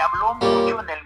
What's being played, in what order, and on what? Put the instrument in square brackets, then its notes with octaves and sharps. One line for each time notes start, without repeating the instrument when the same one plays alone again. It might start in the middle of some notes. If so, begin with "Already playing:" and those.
Already playing: [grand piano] C6
[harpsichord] A#2 G3 C#4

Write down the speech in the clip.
habló mucho en el